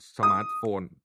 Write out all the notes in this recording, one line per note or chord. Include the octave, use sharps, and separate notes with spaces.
D#6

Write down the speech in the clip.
สมาร์ทโฟน